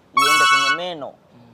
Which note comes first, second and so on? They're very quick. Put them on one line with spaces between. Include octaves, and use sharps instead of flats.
C#6 E6 F#6